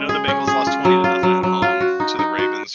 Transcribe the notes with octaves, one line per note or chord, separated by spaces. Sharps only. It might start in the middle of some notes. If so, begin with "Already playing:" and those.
Already playing: G#3 C#4
G#4
C#4
G#4
F4
F#3
F4
F#3
F#3
F4
F#4
D#4
D#4
F#4